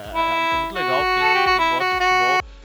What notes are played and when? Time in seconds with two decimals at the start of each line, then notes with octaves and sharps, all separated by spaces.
0.14 E4
0.75 F#4
1.22 A4
1.34 G4
1.46 F#4
1.58 E4
1.80 F#4
2.00 F#4